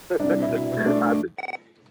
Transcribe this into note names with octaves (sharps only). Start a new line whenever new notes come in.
C2 D4 D5
E4 E5
B2
A3
D4 D5